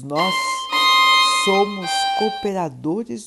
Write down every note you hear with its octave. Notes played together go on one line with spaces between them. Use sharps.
C6
C6 D#6
G5